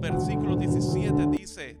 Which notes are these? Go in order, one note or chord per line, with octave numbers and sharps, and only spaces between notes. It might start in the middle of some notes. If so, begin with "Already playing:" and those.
Already playing: E1
D2 F#5
D3
E1
E1
D2
D3